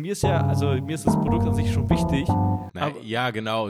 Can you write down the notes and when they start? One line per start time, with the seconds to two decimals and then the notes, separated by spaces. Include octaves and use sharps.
0.23 G2 C#3
1.07 D#3 F#3 G3 A3
1.26 F1 G2 A#3
1.90 F#1 D#2 E3 F3
2.28 G2 F3 B3 D4